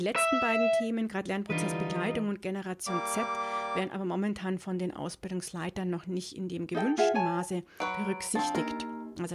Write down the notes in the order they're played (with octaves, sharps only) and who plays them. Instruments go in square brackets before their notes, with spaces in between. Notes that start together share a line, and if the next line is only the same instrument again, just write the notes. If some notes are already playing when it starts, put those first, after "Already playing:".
[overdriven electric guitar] E5
[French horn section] D3 [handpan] E3 [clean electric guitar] G3 F4 B4 [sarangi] D#4
[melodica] G3 A#3 D6
[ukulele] D#4 A4 E5 G5
F4 G#4 E5 F#5
C#5 G#5 A5
[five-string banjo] F#3 B4 C#5 [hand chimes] D7
[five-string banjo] F3 C4 [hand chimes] D4 A6
[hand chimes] A#3 D#4 G4 [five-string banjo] A#4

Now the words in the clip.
letzten beiden Themen, gerade Lernprozessbegleitung und Generation Z, werden aber momentan von den Ausbildungsleitern noch nicht in dem gewünschten Maße berücksichtigt. Also